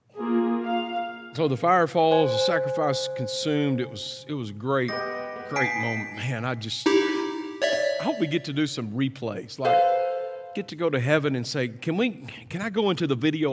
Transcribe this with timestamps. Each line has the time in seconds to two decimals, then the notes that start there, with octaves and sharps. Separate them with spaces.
0.18 A#3 F4 G#4
0.63 F5
2.11 C5 G#5
4.88 G#3 B3 G4 D#5 G5 A#6
5.36 B3
5.56 G#5 B6 C7 D7
6.86 D#4 E4 G4
7.62 C#5 D5 E5
9.64 A4 B4 C5 F5